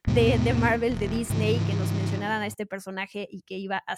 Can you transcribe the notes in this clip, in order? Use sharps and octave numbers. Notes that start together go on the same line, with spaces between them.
D#2 G#2 B2
E1
G#2 C#3 E3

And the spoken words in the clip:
de, de Marvel, de Disney, que nos mencionaran a este personaje y que iba a